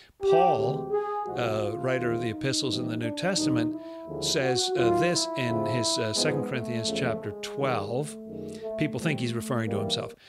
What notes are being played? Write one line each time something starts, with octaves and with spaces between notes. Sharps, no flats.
G4
D2 C3 E3 G#3 G4
G#4
C2 C3 F3 G#3 F#4
F4
E2 C3 D#3 G#3
D#4
F2 C3 E3 G3
D4
E2 B2 G3 D#4
E4
D#2 D3 F3 G#3
F#4
D#2 D#3 F#3 F4
E4
F2 D3 F3 G#3
G#2 F3 G#3 B3
A3
E2 C#3 F3 G#3
G#3
G#2 D#3 G3
A3
F#2 D#3 G#3
A3
F2 C3 E3 G3 A3
G#2 E3 G3 A#3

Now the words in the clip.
Paul, uh, writer of the epistles in the New Testament, says uh, this in his uh, 2 Corinthians chapter 12. People think he's referring to himself.